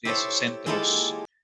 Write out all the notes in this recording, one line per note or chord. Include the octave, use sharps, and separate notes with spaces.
E4 G4 A4 C5 C#5 E5
G#3 A#3 E4 F4 G4 A4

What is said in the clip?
de esos centros,